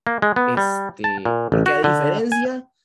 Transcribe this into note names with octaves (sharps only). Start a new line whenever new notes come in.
A#3
G#3
B3
G3
A5
A#2
A1
F#4
D3
G#5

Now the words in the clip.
Este, porque a diferencia